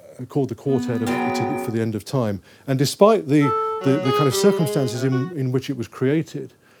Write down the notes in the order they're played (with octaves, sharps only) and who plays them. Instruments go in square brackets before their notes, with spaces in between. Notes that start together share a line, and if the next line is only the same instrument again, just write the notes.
[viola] B3
[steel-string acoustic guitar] F#2 C#3 F#3 [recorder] G5
[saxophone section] A4
F#3
G#4
G3
G#3
C3
F#4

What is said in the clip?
called the Quartet of, the, for the End of Time. And despite the, the, the, kind of circumstances in, in which it was created,